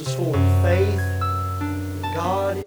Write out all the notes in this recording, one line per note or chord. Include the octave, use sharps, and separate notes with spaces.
C3
F#2
B4
G#6
E6
D4
A5
B3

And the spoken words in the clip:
us forward. Faith in God